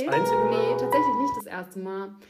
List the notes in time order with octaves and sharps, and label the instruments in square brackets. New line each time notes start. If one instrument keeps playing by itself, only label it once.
[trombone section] B2 G#4 B4 [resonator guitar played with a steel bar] A#4
[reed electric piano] B5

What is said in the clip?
Das einzige Mal? Nee, tatsächlich nicht das erste Mal.